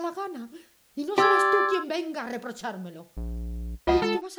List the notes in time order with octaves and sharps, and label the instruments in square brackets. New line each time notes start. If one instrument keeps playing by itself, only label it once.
[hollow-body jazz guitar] G4 [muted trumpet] D5 [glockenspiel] C6 E6 G#6
[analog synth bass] A#1
[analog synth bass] C#2 [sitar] F3 D#5 [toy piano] F4 F#5
[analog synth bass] G#3 [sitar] A4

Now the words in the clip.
la gana, y no serás tú quien venga a reprochármelo. Pero te vas